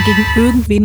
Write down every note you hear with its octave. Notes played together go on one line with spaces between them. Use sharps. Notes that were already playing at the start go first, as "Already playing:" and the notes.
Already playing: C4 D#4 G4 A5 B5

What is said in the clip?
gegen irgendwen